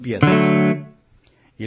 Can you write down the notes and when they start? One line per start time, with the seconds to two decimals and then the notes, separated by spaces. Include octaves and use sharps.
0.23 D3
0.27 F#3
0.32 A3